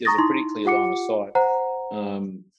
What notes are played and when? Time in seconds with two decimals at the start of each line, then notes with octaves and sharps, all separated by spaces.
0.05 A#5 C#6 D#6 A6 A#6
0.18 D#4 E4 C6
0.65 F4 G4 F#5 D6 C#7
1.35 C5 F#5 A#5